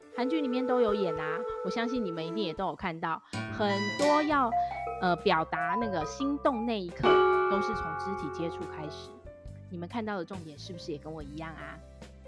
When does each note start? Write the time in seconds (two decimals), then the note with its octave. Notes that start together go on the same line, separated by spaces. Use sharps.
0.12 A4 B4
2.13 E4
3.33 A2
3.68 B5
3.99 F#4 G4
4.52 F5
4.71 G5
4.87 A#4
5.07 A#4
5.31 C#6
5.56 F5
5.69 B5
5.81 C#5
6.01 A4
6.20 D6
6.53 G#5
7.03 F#4 G#4 G#5 D6 F6 F#7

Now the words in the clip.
韩剧里面都有演啊，我相信你们一定也都有看到，很多要呃表达那个心动那一刻，都是从肢体接触开始。你们看到的重点是不是也跟我一样啊？